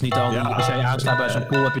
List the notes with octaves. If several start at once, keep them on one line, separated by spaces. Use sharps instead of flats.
G2
A2 B4 E5 G5 C#6 E6
B2 B4 E5 G5 C#6 E6
C#3
B2 E5 B5 F#6
D3
C#3 E5 B5 F#6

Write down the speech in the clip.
niet al die, Ja, als jij aansluit bij zo'n eh, pool heb je